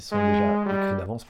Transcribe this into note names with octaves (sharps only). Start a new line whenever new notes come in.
G#3
G3